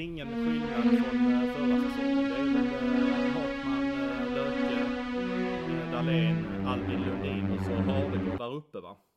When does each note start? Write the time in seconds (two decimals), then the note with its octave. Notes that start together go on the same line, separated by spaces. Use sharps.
0.21 A#3
0.59 B3
1.73 C#4
2.48 B3
2.87 C#4
3.25 C#4
3.63 C#4
4.01 B3
4.39 C#4
4.77 B3
5.15 F#3
5.54 E3
6.29 G2
6.68 F#2
7.05 G2
7.43 F#2